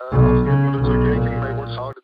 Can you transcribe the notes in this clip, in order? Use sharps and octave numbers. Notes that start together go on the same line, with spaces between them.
B1
C#3
B1
A#2